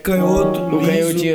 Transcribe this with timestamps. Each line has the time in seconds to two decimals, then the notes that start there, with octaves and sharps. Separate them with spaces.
0.16 D#3 C#4
0.41 F#3
0.66 F#3